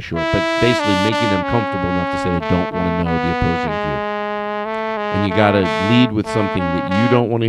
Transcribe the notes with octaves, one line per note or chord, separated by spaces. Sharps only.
E4
D4
D4
C#4
A3
A3
B3
G#3
A3
G#3
A3
A3
A3
C#4
C#4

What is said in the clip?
short, but basically making them comfortable enough to say they don't want to know the opposing view and you got to lead with something that you don't want to